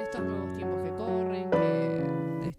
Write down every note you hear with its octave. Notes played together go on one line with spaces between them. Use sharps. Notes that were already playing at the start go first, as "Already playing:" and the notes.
Already playing: A4 C#5
F#2
F#3
F#3
E3 B4 D5
C#3